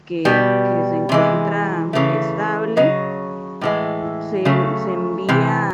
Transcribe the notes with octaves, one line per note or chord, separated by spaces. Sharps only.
B2 G3
C3 E3 G#3
C#3 E3 A3
C#3 F#3 D#5
A2 E3 G#3
C#3 F#3 A3
C3 E3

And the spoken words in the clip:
que, se encuentra estable, se, envía